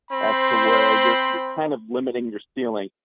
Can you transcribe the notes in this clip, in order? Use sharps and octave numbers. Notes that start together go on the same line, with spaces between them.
C4 C5 B5